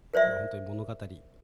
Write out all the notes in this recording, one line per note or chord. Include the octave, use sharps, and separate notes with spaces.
A#4 C5 D5 E5